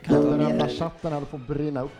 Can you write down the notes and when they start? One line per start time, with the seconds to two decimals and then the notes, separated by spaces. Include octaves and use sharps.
0.10 A#3 D4 F#4 A4 C#5 D#5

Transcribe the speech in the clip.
Kan Den inte berömda här. chatten höll på att brinna upp.